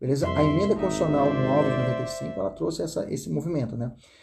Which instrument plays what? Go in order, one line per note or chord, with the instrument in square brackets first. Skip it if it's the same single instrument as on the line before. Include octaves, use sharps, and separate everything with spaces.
[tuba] C2 [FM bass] F2 [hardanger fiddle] E5 [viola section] C6
[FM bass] D#1 [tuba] G#1 [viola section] D#4 [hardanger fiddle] E5
[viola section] C5 D5